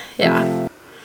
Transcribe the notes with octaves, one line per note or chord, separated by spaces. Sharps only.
C3 F3 A3 E5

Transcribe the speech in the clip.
Ja,